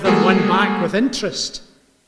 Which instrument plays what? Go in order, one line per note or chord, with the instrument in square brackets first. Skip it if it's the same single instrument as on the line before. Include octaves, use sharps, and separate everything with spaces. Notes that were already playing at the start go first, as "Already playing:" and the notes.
[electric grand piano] G3 G#3 A#3 F#4 G#4 A4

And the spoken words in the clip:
them one back with interest.